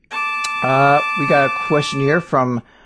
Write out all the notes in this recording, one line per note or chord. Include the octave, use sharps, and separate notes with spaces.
A5 D6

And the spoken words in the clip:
Uh, we got a question here from